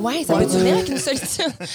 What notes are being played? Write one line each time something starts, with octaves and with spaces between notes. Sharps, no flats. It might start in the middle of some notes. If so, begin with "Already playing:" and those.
E3
F#3
C#3
F#3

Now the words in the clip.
Ouais, ça Ouais. peut-tu venir avec une solitude